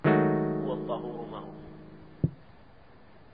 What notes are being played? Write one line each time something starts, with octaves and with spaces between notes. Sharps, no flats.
D#3 F#3 G#3 A3 D#4 F#4